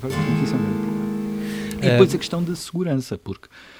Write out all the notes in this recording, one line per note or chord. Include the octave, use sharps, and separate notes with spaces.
D#3 G#3 A#3 E4 A4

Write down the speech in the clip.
fora, portanto isso é um grande problema. E depois a questão da segurança, porque